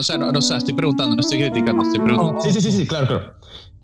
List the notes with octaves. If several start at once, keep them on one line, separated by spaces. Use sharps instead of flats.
B3 E4
C#4
D4
C#4
D4
D4
E4
D#4
E4
A#3 F4
F4
E4
A3 F#4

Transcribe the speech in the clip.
O sea, no, o sea, estoy preguntando, no estoy criticando, estoy preguntando. Sí, sí, sí, sí, claro, claro.